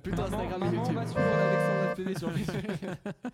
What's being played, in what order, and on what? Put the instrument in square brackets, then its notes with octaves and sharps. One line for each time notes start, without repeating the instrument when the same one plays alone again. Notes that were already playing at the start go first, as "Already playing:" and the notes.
[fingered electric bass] G#1
A#2 E3
[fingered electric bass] F#2 D3 G#3 [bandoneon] A#3 C5 D5
[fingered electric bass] D#3 F#3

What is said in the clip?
Plutôt Maman- Instagram et maman YouTube. va suivre l'Alexandre FPV sur Facebook.